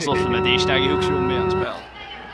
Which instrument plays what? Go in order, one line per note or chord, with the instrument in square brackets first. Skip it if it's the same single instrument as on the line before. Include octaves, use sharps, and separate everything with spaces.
[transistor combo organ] D2 G2 F#3 F#4 A#5 E6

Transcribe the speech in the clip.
så men det är snägg hooks med en spel.